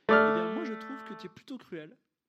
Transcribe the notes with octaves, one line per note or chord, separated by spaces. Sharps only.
A3 D5 F6